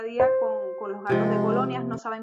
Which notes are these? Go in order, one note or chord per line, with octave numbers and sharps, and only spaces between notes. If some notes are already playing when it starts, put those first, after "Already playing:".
C5
C3 F3 G#3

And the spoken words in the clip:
a día con, los gatos de colonias, no saben